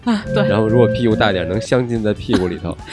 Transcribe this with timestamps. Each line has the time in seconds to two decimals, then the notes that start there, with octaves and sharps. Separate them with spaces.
0.22 C#3 F#3 A3 C5
0.64 A#2 F3 A3 C5
1.05 A2 F3 A#3 C#5